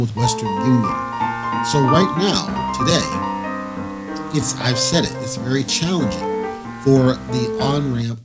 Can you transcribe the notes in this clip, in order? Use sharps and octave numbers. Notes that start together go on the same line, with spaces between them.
A#5
A3 A5
A#5
C4
A#5
D6
A#2 C6
A#5
A#2 A5
C6
A#2 A#5
A#5
D4 D6
C6
G3
C2
A#5
C6
C4 D6
C6
G2
A#5
C4 D#5
G2
D#3
C3
D5
C3 C5
A#4
C3 A#4
C5
G2
A#3
G2 C5
A4
A#3
G4
A#2
C2
A3
C2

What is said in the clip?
with Western Union. So right now, today, it's I've said it, it's very challenging for the on-ramp,